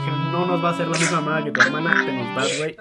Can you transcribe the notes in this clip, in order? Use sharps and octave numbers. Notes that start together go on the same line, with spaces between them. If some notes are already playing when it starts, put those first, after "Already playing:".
Already playing: C#3 E4
E3
C#4
F#3
D4
A3
C4 F4
E4
G3
D#4
G3
D4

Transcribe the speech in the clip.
no nos va a hacer la misma mamá que tu hermana, te nos vas, güey.